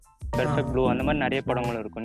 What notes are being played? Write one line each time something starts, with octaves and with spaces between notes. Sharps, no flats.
E2 B2 A#3 D5 A#5
F2 A#2 F3 A3 C4 D#4
C#2 C3 B4 G#5